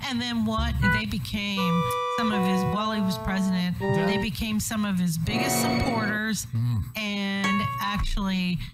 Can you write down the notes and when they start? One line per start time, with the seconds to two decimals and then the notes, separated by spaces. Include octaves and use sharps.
0.58 C#2
0.83 A1 A#2 G3 B4
1.57 B4 D6
2.32 F#4 B4
2.76 A3
3.81 G3 A#5
5.28 A#2 C#3 E3 F3 F#4 C#7
7.44 C#5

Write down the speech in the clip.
And then what? They became some of his, while he was president, Yeah. they became some of his biggest supporters. Mm. And actually,